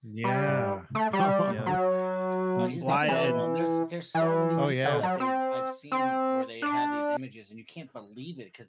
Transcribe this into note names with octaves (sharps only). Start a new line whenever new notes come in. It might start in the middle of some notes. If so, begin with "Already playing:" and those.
G3
A3
G3
F#3
E3
E3
D3
F#3
C4
C4
D4